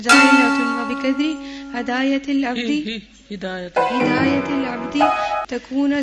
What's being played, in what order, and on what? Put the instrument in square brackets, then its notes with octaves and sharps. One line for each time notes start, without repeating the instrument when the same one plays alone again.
[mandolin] C#4 A5 F6
[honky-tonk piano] B4 C5 F#5 B5
D#3 G3 B3 D7
F#2 E3
D#5 E5 F#5 G#5 D#6